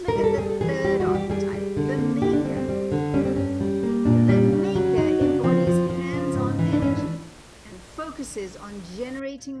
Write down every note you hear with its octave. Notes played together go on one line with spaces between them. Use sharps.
A#4
G3
A4
G3 G#4
A4
E3 G#4
G3 G4
F#4
G3
G4
G3 G#4
G3
D3
A#3
D3 G4
D4
G3 C4
C4
G3
D3
G3 C#4
C4
G2 C#4
G3
A#3
A#2 D4
G3
C#3
F#3
F#3 D#4
C#3 D4
F3 C4
F3
F3
C#3
G#2
E3
D4
G#2 C#4
D4